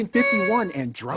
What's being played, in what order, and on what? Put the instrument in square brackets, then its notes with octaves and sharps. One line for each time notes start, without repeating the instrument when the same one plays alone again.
[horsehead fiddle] C#5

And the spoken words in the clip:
and 51 and dry.